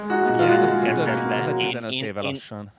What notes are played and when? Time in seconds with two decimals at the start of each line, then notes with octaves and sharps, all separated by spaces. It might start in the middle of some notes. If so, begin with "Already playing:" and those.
Already playing: G#3
0.10 D#4 F#4
0.29 A#2
0.39 F4
0.49 G#3 F#4
0.68 G#3
0.87 B2
1.06 A#3
1.25 B2
1.45 F#3